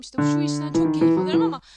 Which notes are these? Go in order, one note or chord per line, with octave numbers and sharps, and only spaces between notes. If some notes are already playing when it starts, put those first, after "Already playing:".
D3
E3
D#3
E3
F#3
E3